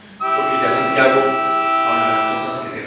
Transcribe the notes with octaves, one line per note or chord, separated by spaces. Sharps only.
E4 G4 E6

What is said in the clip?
porque ya Santiago hablará cosas que se